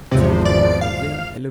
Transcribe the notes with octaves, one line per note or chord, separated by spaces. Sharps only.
G#1 E2 C3 F3
D5
F5